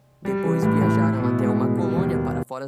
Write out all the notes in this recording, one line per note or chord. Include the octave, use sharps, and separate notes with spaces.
G3
E3
A2
A2
E4
B2
G#3
B2
G3
D#2
A#3